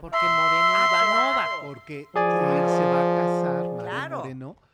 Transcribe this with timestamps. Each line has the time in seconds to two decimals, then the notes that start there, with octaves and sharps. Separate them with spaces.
0.14 E5 C6
2.16 F3 G#4 D5 G#5